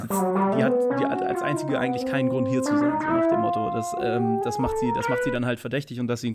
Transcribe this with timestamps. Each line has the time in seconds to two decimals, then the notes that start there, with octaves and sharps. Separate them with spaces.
0.10 G3
0.19 F#3
0.35 G3
0.52 A3
0.62 C4
0.69 B3
0.90 C#4
1.13 F#4
1.30 F#4
1.35 F4
1.52 E4
1.56 D#4
1.69 C4
1.78 B3
2.00 C4
2.66 D4
2.81 D4
2.88 D#4
3.00 D#4
3.10 E4
3.31 F4
3.98 F#4
4.19 G4
4.41 G#4
4.59 A#4
4.64 A4
4.85 A#4
5.00 A#4
5.08 B4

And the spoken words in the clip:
das, die hat, die hat als einzige eigentlich keinen Grund hier zu sein, so nach dem Motto. Das, ähm, das macht sie, das macht sie dann halt verdächtig und dass sie einen